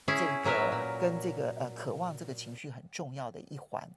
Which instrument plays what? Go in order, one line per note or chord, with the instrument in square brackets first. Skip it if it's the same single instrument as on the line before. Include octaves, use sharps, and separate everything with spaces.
[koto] C#4 E4 G#4
A2 F#3 A#4 B4 E5
A#2